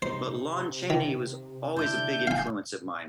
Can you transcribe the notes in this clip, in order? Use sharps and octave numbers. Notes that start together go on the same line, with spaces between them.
C3 D#4 C5
D#3
D3 E4 D5 G6
D1 F5 G#5